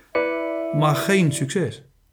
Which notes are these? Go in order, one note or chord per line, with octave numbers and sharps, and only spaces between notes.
E4 B4 D5 E5 C#7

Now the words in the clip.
Maar geen succes.